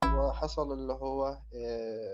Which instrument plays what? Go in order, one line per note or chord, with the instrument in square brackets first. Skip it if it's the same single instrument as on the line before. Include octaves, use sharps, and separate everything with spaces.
[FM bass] A1 [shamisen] E4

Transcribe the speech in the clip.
وحصل اللي هو